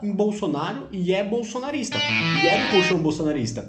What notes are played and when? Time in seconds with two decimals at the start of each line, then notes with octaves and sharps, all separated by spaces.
1.92 D4
2.08 A2
2.21 E3
2.36 G4
2.55 G#2
2.70 D#4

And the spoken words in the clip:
em Bolsonaro e é bolsonarista e é do colchão bolsonarista.